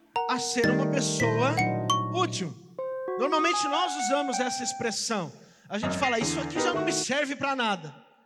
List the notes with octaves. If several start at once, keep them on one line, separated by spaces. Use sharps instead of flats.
A#4 F#5 A#5
D#3 G3 A3 D5 A6
A#2 E4 C5 A#6 B6
F#3 D4 D#4 F#5 C#7
C#6
C5
F#4
D#6
G#5
F#5
F#5
G5
G#1 F#2 D#5
A6 A#6 C7 D#7 F7
E2 D3
B3 D#4 G4 A#4 B4
D#3 A3 E4 F#4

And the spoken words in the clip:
a ser uma pessoa útil. Normalmente nós usamos essa expressão. A gente fala, isso aqui já não me serve para nada.